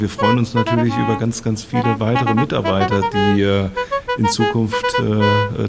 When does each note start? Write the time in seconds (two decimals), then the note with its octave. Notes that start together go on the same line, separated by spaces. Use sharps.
0.19 C#5
0.23 B4
0.56 B4
0.67 E4
0.76 D#4
0.87 C#4
1.74 B3
1.83 C#4
2.15 C#4
2.26 C#4
2.37 C#4
2.65 E4
2.80 F#4
2.91 B4
3.02 A#4
3.12 G#4
3.77 B4
3.92 C#5
4.09 B4
4.24 A#4
4.40 G#4
4.73 B4
4.84 B4
4.94 B4
5.21 B4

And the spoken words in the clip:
wir freuen uns natürlich über ganz, ganz viele weitere Mitarbeiter, die äh, in Zukunft äh,